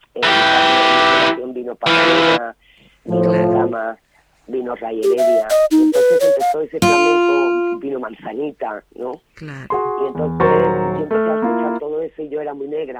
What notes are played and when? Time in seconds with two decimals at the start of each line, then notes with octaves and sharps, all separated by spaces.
0.23 E3 G4
1.87 E3 F3
3.09 A2 F3
5.03 G4
5.18 E5
5.50 D#5
5.71 D#4
5.93 B4
6.20 C#5
6.40 F5
6.82 F4
9.70 F#4 G#4 C6
10.15 E2
10.40 D#1 F#3 A#4 C5 C#6 A6
11.11 A3 F6
11.42 A#3 E4 F4